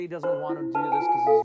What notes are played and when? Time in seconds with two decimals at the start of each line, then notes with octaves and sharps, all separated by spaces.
0.23 C5 C6
0.49 E4
0.75 B4 A5
0.92 G#5
1.02 F4
1.09 G#5
1.27 A4 F5